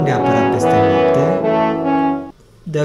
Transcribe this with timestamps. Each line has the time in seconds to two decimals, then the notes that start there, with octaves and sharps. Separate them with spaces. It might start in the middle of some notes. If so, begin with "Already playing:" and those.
Already playing: E2 B2 F#3
0.17 C#4
0.58 F#2 E3 B3
1.39 F#2 E3 A3
1.81 C#4